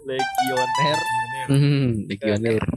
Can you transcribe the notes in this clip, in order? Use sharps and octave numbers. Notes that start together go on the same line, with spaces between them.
G5
F#5
A5
B5
A5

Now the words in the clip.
legioner Legioner. Hmm, legionir.